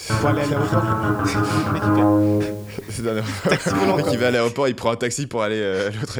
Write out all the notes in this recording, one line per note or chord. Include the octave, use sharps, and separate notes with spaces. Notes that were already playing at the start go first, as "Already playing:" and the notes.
A2
G#2
G#2
A2
A2
G#2
G2
G#2
G#2
G2
G#2
G2